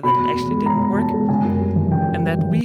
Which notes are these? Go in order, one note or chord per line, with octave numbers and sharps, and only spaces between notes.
B2 B5
E2
E2
G#3
B2 A#5
E2
E2 A5
G#3
C#3 G#5
F#2
G3
E3
C#3 G5
F#2
G3
E3